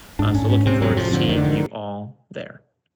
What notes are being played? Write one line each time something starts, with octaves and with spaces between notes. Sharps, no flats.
G#2 D4
C#4
G#2
C#4
C3 C4
F#3
F2
F3
D3 F3
D#3
D3
D#3